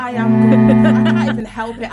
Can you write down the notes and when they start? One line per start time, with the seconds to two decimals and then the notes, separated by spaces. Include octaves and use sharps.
0.12 B2 A3